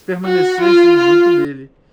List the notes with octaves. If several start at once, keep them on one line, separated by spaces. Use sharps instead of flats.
F#4
F4
F4